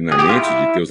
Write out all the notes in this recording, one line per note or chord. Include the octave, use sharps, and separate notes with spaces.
G#4
G4
F4
E4